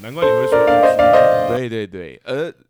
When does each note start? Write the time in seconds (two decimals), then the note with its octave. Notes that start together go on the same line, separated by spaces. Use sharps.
0.22 A4 C5
0.52 A#4 D5
0.67 D5 F5
0.83 C5 D#5
0.99 D5 F5
1.13 C5 D#5